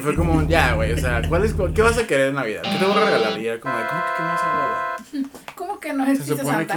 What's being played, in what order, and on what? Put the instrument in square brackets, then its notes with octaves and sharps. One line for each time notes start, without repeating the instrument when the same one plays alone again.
[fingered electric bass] F1 D#2
[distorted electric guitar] A2 E3 [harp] F3 G3 G#3 [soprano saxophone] G5
[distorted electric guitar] E3 [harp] C#4 [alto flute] A4
[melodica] F4 B4 C5 E5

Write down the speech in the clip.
Fue como, ya, güey, o sea, ¿cuál es, ¿qué vas a querer en Navidad? ¿Qué te voy a regalar? Y era como de, ¿cómo que qué más vas a regalar? ¿Cómo que no Se existe supone Santa?